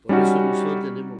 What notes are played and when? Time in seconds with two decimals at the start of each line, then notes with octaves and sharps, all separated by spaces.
0.09 G3 C#4 D#4 F#4